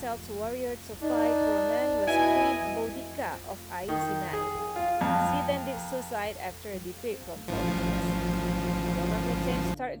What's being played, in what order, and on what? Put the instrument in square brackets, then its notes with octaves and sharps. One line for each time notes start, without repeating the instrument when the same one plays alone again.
[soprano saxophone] D4 [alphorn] D#4
[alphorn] B2 [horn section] E4 G#5 [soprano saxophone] D#5
[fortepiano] D#3
G#4
F4
F2
[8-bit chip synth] A1 F3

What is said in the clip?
Celts warrior to fight Roman was Queen Boudica of Iceni. She then did suicide after a defeat from Plautius. Roman Britain started